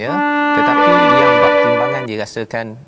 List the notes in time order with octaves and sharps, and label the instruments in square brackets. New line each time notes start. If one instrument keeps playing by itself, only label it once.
[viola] D4
[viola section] B4 D5